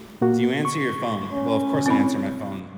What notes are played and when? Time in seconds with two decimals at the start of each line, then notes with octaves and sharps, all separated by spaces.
0.21 A#2 A#3 F#4
0.65 C#6
1.33 C#4
1.86 C4 E4 B5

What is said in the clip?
Do you answer your phone? Well, of course I answer my phone.